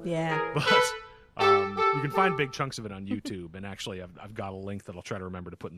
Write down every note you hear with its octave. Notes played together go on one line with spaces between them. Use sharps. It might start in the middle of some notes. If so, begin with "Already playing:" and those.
Already playing: A2 E3
G#4 A#4
A4 B4
G4 A4
G4 A4
G4 A4